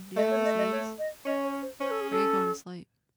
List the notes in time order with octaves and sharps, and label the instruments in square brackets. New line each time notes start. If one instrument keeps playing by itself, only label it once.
[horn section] A3 [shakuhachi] D#5
[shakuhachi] C#5
D#5
D#5
C#5
D#5
[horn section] C#4 [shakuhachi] D#5
[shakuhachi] C#5
C5
[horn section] C#4 [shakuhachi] C5
[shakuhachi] A4
G#4
A4